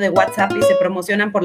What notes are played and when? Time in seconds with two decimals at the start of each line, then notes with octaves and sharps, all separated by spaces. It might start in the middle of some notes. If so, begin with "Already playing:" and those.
0.16 E5
0.27 B4
0.39 F5
0.50 F4
0.62 C#5